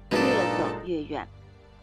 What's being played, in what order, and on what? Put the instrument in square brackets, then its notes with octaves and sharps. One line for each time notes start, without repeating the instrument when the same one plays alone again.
[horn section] A#2 [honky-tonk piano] F#3 G#3 D#4 [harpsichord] B3 D4 [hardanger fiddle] A4 A5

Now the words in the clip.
越走越远。